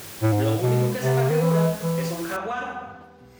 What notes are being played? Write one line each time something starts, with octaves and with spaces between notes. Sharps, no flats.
A2
G#2
A2
B2
C3
D#3
E3
E3